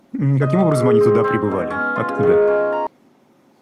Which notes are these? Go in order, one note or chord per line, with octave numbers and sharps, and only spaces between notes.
D#5
G#2
C4
C4
B2
C#4
F4
C#3
D#3
C#4
A#5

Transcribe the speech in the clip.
Каким образом они туда прибывали? Откуда?